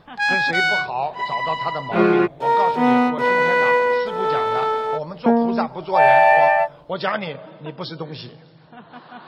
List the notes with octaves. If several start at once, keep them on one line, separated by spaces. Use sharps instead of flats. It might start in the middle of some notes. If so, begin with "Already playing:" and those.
G#5
F#5
B5
F3 G#3 F4 F#4
A#4
B3
B4
A4
A#3
D5 E5 G5 A5